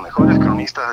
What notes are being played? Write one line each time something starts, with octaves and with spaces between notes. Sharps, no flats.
F1 F2 C3 D#3 G3 D#4